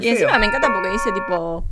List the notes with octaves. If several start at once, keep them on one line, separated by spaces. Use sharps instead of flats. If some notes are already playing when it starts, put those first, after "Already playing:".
D7 D#7
A#5 F6 A6
C#5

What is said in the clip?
y feo. encima me encanta porque dice tipo